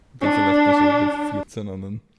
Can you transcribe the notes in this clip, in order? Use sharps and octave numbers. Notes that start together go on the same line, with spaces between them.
D4